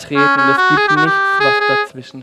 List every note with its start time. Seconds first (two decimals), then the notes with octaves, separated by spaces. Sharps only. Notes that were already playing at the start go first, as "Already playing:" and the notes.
0.16 C#4
0.37 C#4
0.57 F#4
0.77 G#4
0.88 G4
0.96 F#4
1.06 G4
1.40 G#4
1.60 G#4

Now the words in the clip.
treten. Es gibt nichts, was dazwischen